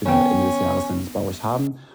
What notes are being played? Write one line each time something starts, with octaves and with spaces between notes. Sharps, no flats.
D#3 B3 C#4 G5